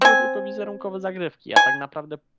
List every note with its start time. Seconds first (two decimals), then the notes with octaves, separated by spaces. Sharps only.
0.01 C4 G#5
1.56 G#5